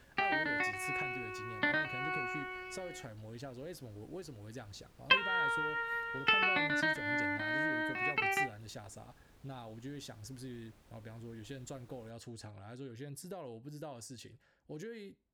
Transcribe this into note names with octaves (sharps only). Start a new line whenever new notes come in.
G4
D#4
D4
F#4
F#4
D4
D#4
F#4
C5
A#4
A4
F#4
D4
D4
D#4
D4
D#4
F#4
A4
G4
G4